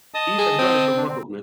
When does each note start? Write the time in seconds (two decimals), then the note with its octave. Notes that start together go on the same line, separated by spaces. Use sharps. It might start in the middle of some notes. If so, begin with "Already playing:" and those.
0.14 D#5 A5 D#6
0.39 G#4
0.59 C4
0.96 D4
1.08 C4